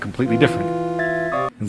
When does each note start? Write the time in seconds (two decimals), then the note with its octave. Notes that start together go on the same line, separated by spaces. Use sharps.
0.24 E3 F4
0.99 E5 G#6 A6
1.32 C3 C4 D5 F5 C#6 D#6